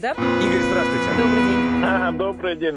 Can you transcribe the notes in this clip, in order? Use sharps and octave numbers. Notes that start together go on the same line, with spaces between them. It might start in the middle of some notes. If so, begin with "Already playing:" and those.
F2 A#2 B4
E2